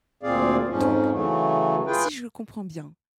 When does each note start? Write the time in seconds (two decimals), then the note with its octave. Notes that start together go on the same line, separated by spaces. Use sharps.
0.23 D2 A#2 C4 G#4 D5 F5
0.69 F2 G#2 F3 C#4
1.10 C#3 E3 F#3 A3
1.87 F4 G#4 B4 G5